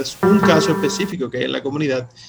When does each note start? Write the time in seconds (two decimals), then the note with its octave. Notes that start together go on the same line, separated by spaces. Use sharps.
0.23 G3
0.43 G3 A3